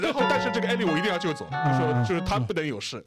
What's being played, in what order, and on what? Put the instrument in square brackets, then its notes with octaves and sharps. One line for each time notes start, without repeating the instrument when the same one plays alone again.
[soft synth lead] F#3 [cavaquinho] A4 F5 B5
[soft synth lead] F#3
[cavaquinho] G#4 C#5 G#5
F#4 A4 D5 F#5
[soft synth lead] F#3 [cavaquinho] C#5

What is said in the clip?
然后，但是这个艾莉我一定要救走，就说就是他不能有事。